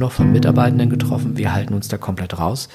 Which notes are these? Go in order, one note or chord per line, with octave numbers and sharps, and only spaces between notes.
A2 D3 D#3 B3